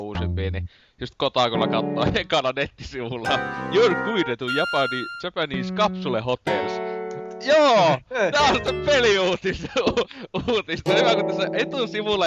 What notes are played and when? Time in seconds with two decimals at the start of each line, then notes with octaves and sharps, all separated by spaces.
0.15 F2
1.54 D3 F#3 G#3
3.25 C#2 B3 C4 G4 F#5
3.56 C2
3.91 A#4
4.48 F6
5.54 F#3
6.47 F#3 A3
8.39 G1 D2 G#3 F4 A#4 C5
8.66 D2 D4 F#4 E6
10.86 E3 F#3 G3 A3